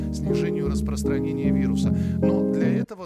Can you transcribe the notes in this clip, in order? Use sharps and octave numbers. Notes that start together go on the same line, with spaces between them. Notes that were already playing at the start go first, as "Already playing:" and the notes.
Already playing: D2 D3 G3 A#3 D#4
D#3 G3 D4 F4 G#4
D2 D3 G#3
A#2 F3 C4 D#4 G#4
D#2 D3 G3 C4
F2 C3 F3 G#3
G3 C4 D#4 G#4 C5
C3 G3 A#3